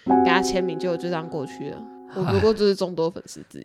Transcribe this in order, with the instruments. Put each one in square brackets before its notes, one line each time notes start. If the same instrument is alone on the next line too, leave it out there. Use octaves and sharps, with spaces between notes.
[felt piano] C4 F#4 G4 F#5 G#5